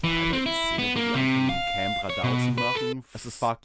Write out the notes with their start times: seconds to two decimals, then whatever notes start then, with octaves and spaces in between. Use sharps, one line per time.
0.04 E3
0.33 C4
0.46 E4
0.79 B3
0.96 A#3
1.15 C3
1.49 F5
2.10 C#5
2.24 B2
2.58 B4
2.75 A4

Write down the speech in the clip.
Ja, Alter, die Szene, wo die anfangen im Camp Radau zu machen, Es ist fuck